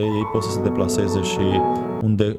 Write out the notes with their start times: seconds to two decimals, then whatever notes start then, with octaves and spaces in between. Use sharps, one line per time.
0.03 A5
0.12 B5
0.20 A3 C#6
0.35 F#3
0.49 B2
0.64 B2
0.78 A3
0.93 F#3
1.07 A3 A5
1.22 F#3
1.36 B2
1.51 B2 G#5
1.66 A3
1.81 F#3